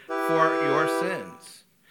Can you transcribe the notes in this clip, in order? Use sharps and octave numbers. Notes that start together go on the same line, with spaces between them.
E4 G4 B4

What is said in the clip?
for your sins.